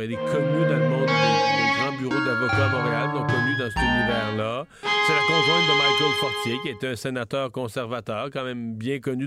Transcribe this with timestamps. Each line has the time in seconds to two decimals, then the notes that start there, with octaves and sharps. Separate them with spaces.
0.12 D#3 A#3 C5
1.08 C#4
2.11 D#4 C#5 F6
2.49 G#2 G5
2.66 D3
3.29 A#2 G#6
3.76 A#1 G#3 G5 A5 A#5
4.08 C#4
4.84 G#4 C6